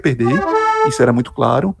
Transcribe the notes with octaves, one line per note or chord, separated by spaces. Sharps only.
G4
C#5
G4
E4
A4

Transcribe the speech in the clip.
perder, isso era muito claro,